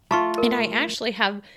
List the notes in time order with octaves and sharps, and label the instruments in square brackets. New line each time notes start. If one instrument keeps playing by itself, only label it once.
[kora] A3 F4 [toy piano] A5 C#6
[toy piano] A#4